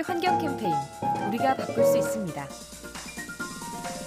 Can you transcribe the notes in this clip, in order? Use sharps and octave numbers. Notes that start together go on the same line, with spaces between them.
G5
G#2 F3 A#3 G#5
G#5
C3 E3 G3 B3 G#5
G#5
G5
F5
E5
D#5
D5
D#2 D#3 G3 B3 C#5